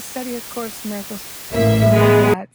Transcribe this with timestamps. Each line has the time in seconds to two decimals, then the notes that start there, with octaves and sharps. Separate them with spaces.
1.52 A1 A#3 E5
1.92 G#3 B3